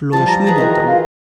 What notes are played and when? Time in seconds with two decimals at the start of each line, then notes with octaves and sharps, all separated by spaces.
0.13 F3 G3 A5
0.28 A#5
0.47 G#4 B4
0.58 D#3 E3 F#4
0.88 F4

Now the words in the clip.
לא ישמידו אותם.